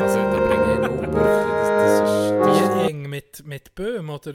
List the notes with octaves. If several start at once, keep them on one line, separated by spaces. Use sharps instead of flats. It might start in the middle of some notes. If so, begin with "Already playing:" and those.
Already playing: G3 A#4 C5
D2
D#2
D#2
G#3 G#4 A#4
G#3
G#2
G#2
G3 F#4 G#4
G3